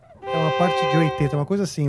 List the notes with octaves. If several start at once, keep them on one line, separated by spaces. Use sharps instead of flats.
G4 C5